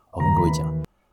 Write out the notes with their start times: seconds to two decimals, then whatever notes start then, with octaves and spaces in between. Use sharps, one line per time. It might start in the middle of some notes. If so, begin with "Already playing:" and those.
0.20 D#2 A#5
0.38 B5
0.46 E3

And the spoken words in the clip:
我跟各位讲，